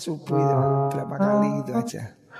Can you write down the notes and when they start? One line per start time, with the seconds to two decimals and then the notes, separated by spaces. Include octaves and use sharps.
0.25 C#3
0.54 C3
0.63 C#3
1.19 G3
1.27 G#3
1.74 A#3